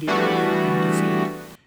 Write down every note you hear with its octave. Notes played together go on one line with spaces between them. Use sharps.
E3 G3 A3 B3 D4 F#4